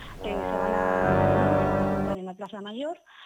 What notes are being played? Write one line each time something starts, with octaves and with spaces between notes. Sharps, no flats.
F#2
G1 G3